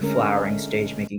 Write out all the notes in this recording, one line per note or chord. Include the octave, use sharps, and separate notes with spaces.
D3 G#3 A3 C#4 A#4